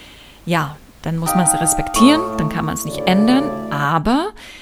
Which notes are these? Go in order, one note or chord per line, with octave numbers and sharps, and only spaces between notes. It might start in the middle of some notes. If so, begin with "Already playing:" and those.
D#4 G4 F5 A5
A2 E5 A5 C#6
A1 D2 A2 C#3 E4 D5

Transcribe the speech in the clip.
ja, dann muss man es respektieren, dann kann man es nicht ändern, aber